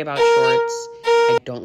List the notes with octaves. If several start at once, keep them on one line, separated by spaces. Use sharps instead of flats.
A#4
A#4